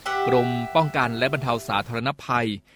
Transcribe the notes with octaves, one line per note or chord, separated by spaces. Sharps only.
G4 E5 F#5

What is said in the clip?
กรมป้องกันและบรรเทาสาธารณภัย